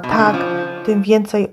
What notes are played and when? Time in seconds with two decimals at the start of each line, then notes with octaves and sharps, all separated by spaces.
0.03 B2
0.11 D#3
0.19 D3
0.26 C#4
0.34 F3